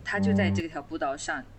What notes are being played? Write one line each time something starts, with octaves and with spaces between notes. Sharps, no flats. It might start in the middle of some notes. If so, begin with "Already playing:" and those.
G2